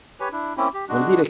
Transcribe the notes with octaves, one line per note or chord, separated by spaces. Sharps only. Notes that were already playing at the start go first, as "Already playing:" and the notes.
G4 B4 C#5 G#5
D4 E4
A#3 C4 C#4 E4
G4
G#3 D4 F#4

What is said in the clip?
Vuol dire